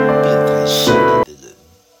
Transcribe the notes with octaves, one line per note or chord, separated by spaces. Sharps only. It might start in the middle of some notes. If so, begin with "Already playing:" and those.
Already playing: D3 A3 C4 C5
D5
B2 A3 E4 B4